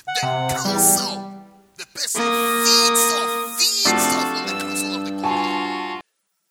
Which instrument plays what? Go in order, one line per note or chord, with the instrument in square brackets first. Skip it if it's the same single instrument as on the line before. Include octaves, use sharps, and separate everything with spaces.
[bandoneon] F#5
[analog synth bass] C3
[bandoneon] E2 [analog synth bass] G3
[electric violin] A#3 D#6
[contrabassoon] C3 [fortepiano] F3 A3 D4 [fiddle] F#4 A4 [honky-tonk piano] D6 C7
[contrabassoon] G2 [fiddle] E6
[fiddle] F4 F#4 [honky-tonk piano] G#5 A5 C#6